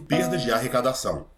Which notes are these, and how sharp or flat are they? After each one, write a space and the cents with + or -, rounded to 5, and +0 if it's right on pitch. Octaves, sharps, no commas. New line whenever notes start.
B3 +0 D#5 +30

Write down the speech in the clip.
perda de arrecadação.